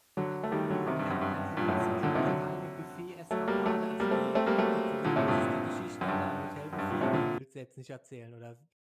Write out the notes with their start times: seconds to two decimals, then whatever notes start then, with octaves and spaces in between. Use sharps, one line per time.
0.17 D3 F#3
0.43 A3
0.52 D#3 G3
0.70 D3 F#3
0.87 C3 D#3
0.99 G2
1.11 F#2
1.21 G2
1.34 G2
1.57 G2 A#2
1.68 F#2 A2
1.79 G2 A#2
2.03 A#2 D3
2.15 C3 D#3
2.26 D3 F#3
3.31 F#3 A3
3.48 G3 A#3
3.66 F#3 A3
4.00 G3 A#3
4.11 A3 C4
4.35 A3 C4
4.46 G3 A#3
4.58 F#3 A3
5.04 A#2 D3
5.16 A2 C3
5.28 G2 A#2
6.01 F#2
6.08 G2
6.73 F#2
6.79 G2
6.90 G2 A#2
7.01 A2 C3
7.13 A#2 D3